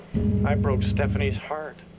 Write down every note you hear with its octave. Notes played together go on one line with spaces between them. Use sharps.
D2 G2 A#2 G#3